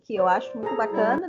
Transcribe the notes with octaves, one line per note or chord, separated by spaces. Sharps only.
C5 D5
G#4 A4 A#5
G3 E4